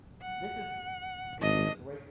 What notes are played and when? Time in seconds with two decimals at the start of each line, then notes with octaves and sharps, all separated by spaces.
0.22 F#5
1.41 G#1 D4 D#5